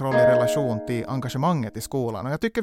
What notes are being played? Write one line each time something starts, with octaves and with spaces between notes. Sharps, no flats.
A#3 D#4 G#4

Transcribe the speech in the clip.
roll i relation till engagemanget i skolan. Och jag tycker